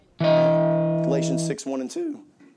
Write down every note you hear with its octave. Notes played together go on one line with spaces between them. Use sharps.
E3 D#5